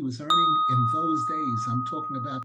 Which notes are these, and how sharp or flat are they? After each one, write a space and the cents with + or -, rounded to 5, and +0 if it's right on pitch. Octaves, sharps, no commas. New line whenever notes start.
D#6 +10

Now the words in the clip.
was earning in those days, I'm talking about